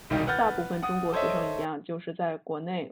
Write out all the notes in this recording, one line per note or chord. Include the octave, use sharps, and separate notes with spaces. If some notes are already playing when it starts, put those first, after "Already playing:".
E1 C2 D#3 G3 D#4
B4 F#5 F6 G6 A6
F#5 D#6
A4 C5 C#5 D#5 E5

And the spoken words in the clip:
大部分中国学生一样，就是在国内。